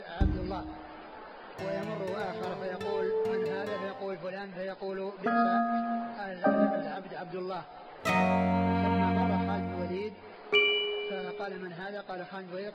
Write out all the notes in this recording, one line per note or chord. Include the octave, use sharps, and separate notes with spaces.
D#4
E3
E3
A3
F3
G3
A4
A#3
D4
C4
A#3 F5 D#6 G#6
G#3 C#4 D5 D#5 G5
F#2 F#3 A#3 D#5 E5
G#4 D7 F#7